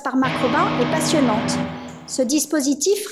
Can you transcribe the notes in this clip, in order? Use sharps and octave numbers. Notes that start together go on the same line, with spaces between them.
E2 D#3